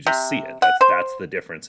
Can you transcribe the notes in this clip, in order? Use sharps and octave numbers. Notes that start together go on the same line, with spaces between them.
C3
F#5
C5